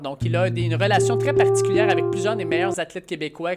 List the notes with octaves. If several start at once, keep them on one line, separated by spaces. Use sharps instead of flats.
A#2
A#2
G4
G4
F4
F4
F4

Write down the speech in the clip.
Donc, il a une relation très particulière avec plusieurs des meilleurs athlètes québécois.